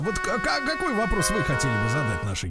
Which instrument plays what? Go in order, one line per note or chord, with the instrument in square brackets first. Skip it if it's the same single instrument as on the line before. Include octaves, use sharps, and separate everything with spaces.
[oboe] F#4
[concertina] C5 D#5 C6
G#3 A#3 A#4